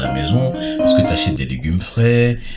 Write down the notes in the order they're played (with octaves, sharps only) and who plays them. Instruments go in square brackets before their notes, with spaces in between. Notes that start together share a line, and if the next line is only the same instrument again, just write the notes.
[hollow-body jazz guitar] D#4 F5
F3
D#4
C4 D#5
D#4 F5